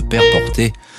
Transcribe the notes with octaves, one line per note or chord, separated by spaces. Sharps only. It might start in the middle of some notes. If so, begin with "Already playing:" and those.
A#4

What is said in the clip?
père portait